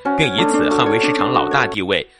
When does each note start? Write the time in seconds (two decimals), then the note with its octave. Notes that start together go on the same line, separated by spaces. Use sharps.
0.05 C#4 F#4
0.21 C#5
0.38 A3 D4
0.54 D4
0.71 A3 F#4
0.86 C#5
1.03 D4
1.19 D4
1.34 F#4
1.51 C#5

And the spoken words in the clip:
并以此捍卫市场老大地位。